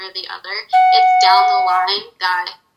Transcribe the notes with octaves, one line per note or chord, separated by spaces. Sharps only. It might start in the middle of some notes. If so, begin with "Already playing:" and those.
F#5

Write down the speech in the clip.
or the other, it's down the line that